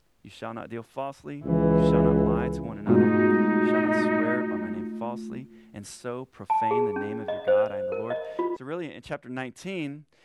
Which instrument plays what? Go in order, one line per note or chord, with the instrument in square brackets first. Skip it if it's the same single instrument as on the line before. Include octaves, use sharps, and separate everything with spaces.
[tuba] C#2 [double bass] E3
[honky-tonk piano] G#2 B2 [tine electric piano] A3 F4 [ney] D#4
[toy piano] A5
G#4
C#4
D#5
C5
A#4
D#5
F4